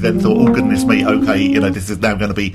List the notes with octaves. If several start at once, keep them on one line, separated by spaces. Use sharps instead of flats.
F3
G3
A#3
C4
E4
C#4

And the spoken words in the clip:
then thought, oh goodness me, okay, you know, this is now going to be